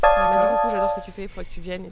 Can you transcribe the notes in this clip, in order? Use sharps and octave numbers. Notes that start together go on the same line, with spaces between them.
C#5 D5 F5 A5 D#6 G#6